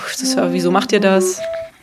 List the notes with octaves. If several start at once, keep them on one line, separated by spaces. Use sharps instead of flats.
C4
G#3
F#4
E5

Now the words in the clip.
das ja, wieso macht ihr das?